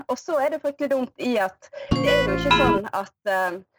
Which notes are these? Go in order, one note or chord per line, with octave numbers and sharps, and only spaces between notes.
A#2 D3 F3 C#4 C5
A1 B4
F4
A#3 E4 G#4 B5 F6 E7
F1 B1